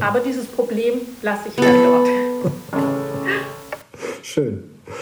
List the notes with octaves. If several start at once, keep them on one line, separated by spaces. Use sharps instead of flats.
B3 A4
A1 C#3 A4